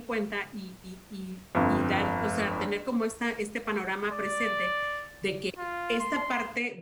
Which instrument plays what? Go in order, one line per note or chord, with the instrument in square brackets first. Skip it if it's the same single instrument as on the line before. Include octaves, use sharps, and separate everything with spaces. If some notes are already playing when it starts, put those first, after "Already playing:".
[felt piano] G1 F2
[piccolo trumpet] D5
F4
C6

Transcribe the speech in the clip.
cuenta y, y, y, dar, o sea, tener como esta, este panorama presente de que esta parte